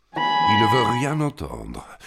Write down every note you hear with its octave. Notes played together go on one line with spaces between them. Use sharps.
G#5 B5